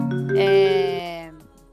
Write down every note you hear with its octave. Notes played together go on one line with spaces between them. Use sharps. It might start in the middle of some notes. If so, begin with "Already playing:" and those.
Already playing: C#3 F3 A#3 C#4
F#4
G4
G4
G#4